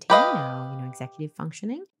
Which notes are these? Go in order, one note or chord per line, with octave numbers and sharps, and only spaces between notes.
G4 B4 D#5 F5